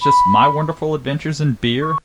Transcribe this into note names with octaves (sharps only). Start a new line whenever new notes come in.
B5
C#6